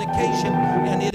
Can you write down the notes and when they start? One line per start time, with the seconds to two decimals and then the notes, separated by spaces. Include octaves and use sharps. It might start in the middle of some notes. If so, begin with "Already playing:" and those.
Already playing: E2 A5
0.08 G5
0.18 D#3 F#3 B3 A5
0.45 E2 A5
0.53 G5
0.63 F#5
0.71 D#3 F#3 B3 G5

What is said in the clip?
occasion, and it